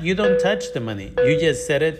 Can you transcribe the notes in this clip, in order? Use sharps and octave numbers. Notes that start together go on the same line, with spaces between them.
B4
B4